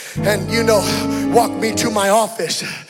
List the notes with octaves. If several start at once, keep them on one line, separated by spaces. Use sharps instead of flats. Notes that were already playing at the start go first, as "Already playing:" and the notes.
G1 D#3 E3 A3 F4
C#4 A4 D#5
G#3 A#3
G#2 G#4 D5
F#2 D#4 D#5